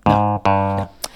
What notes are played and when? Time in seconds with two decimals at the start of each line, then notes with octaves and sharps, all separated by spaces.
0.06 G#2
0.45 G2